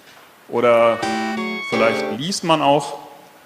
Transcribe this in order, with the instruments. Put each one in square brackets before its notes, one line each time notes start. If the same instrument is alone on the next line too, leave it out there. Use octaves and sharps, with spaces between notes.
[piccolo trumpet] F#4
[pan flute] A3 [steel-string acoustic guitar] E4 F4 [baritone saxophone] G4
[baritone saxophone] F#3 [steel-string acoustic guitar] G#4 [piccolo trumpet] C#6
[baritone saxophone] C#3 [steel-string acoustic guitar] A3 D4 G4 [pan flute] C5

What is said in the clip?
oder vielleicht liest man auch,